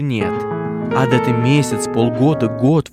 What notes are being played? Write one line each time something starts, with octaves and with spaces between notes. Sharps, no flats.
A2 G#4
A2
E3
A2
B2
A#4
B2
A#4
B2 A4
B2
B2 A4
B2
B2 G#4
B2
C3 D#4
C3
D#3 C#4
D#3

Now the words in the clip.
нет. Ад— это месяц, полгода, год,